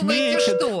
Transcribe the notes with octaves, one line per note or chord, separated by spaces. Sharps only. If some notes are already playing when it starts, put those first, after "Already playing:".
D5
B4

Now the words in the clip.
Думаете, что?